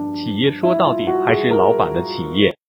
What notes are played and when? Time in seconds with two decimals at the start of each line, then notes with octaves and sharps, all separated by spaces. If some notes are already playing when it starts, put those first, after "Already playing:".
Already playing: G2 F3 D4
0.63 E4
0.85 F4
1.07 F#4
1.29 G#4
1.51 A#4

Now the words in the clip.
企业说到底还是老板的企业。